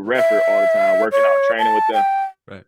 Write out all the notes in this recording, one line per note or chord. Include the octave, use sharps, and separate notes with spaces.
E5
C#5
A5
G5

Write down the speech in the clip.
Redford all the time, working out, training with them. Right.